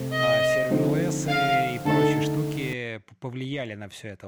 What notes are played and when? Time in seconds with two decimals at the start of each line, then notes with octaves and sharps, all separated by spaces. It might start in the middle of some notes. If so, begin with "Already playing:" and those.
Already playing: C3 A3 C4
0.12 D#5
0.70 D3 F3 A3 C4 D#4
1.28 F5
1.85 D3 A3 D#4 A4